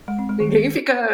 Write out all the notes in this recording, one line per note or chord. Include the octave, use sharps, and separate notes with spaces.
G#3
C4
G#3
D#3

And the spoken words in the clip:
Ninguém fica.